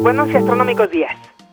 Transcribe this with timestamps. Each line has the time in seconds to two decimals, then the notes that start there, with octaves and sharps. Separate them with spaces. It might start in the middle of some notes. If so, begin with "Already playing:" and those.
Already playing: A2 A4
0.34 G3 A4